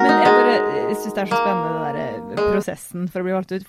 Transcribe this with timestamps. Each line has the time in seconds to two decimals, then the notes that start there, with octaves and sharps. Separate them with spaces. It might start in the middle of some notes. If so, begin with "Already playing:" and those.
Already playing: F#4 A#4
0.09 D#4
0.25 G#3
1.31 A#3
2.37 G#3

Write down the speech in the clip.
Men jeg bare syns det er så spennende det der eh, prosessen for å bli valgt ut.